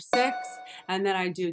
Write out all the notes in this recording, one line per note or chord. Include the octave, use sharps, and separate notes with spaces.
F#5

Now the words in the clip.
six and then i do